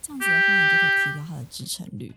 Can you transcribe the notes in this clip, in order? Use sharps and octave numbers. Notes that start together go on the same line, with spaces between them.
G4